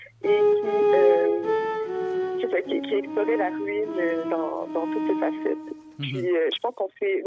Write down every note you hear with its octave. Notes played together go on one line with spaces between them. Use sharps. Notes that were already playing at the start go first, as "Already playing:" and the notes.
G#4
G#4
A4
F#4
C#4
D#4
E4
D#4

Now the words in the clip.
et qui, qui, qui, exploraient la ruine dans, dans toutes ses facettes. Puis je pense qu'on fait...